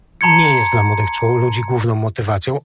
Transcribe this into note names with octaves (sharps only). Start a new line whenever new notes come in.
A5 A#5 C6 G#6 C#7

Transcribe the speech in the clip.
nie jest dla młodych ludzi główną motywacją.